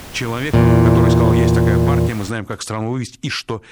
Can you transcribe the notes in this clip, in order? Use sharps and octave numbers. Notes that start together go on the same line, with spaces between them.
E2 A#2